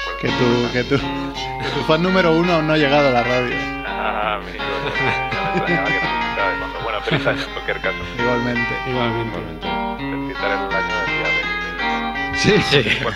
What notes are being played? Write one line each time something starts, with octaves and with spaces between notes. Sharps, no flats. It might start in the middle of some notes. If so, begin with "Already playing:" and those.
Already playing: C#5
C#3 F3 A#3 C#4
F2
C#3 F3
C3
F3 A#3
A#2 A#4
G3 C#4 G#4
A#2 G4
F4
G3 C4 F4
G4
G#4
C#3 G4
G3 A#3
F2
C#3 G#3 C#4
C3 G4
G3 C4 G#4
C#3 G4
G4
F3 A#3 D#4
G#4
C#3 A#4
G#3 C4
C#3
G#3 C4
F2 C5
C#3 G#3 A#4
C3 G4
F3 A#3 C#4
G#2
G3 A#3
C#3
G3 C#4
F2 A#4
A#4
D#3 G#3 C5
C5
F2 G#4
D#3 A#3 C#4 G4
C#3 G4
G4
F3 G#3 C4 G4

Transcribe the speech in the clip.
cuál es Que tu, que, tu, que tu fan número uno aún no ha llegado a la radio. Ah, amigo, ya me, ya me extrañaba que no lo escuchaba de fondo. Bueno, feliz año en cualquier caso. Igualmente. Igualmente. Igualmente. Felicitar el año el día 20 de enero. Sí, ¿Cuál